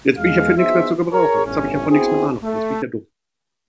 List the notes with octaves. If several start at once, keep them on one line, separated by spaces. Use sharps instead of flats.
E2 G#3 F5
B3 D#4 G#4 C5 E5
G#4 A#4 C#5
G1 A2 C#4
B3 C4 E4 F#4 G#4
A3